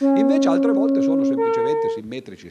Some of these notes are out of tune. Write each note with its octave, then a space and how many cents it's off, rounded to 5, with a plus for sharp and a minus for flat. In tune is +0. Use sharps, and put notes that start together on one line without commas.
C#4 -25
A#4 -45